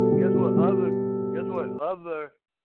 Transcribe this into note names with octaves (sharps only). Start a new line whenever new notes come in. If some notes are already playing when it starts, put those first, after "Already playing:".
Already playing: B2 G3 A4
G3
B2
G3